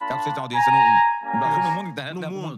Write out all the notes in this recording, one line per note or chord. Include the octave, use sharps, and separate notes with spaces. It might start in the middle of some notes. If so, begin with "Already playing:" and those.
Already playing: A#3 D4 F4 A5 B5
G#5 A#5
G3 A#3 C#4 G#5 A#5